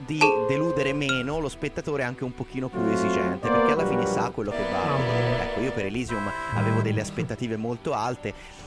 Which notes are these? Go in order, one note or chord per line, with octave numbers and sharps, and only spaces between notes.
G#4 A4 C5 A5
F6
F#3 A3 C4 F4 F#4
A#3 B3 A#4 C5 D5
A#1 F#3 G3 A#3 F#4 B4
A#3 B3 E4 D5 E5
E4 C5 E5
A2 D#3 G3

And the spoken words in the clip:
di deludere meno lo spettatore anche un pochino più esigente perché alla fine sa quello che va Mamma a vedere. Mia. Ecco, io per Elysium avevo delle aspettative molto alte.